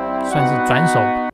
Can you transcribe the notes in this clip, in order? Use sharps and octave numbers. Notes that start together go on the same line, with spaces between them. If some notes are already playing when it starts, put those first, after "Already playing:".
Already playing: G3 C4 E4
B3 D#4 F#4 F#5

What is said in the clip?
算是转手